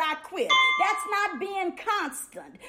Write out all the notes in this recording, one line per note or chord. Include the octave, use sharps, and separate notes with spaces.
C6 D6 C7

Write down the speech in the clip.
I quit. That's not being constant.